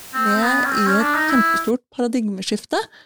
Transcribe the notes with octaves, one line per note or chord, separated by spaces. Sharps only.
C4
C4
B3
C#4
C4
C#4
D4
D#4
E4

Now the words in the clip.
med i et kjempestort paradigmeskifte